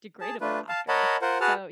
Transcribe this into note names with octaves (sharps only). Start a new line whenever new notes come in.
G#4 A5
A3 D4 F4 B4
F5 A5
A#4 C#5 D#5 F#5 A5 B5
F4 A#4 C5 F#5
F#4 G#4 B4 F#5 A5 F6